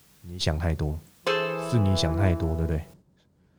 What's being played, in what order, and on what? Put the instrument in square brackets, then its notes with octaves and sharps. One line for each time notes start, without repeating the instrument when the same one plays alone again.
[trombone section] E3 [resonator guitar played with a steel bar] G#4 A4 C5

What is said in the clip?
你想太多，是你想太多，对不对？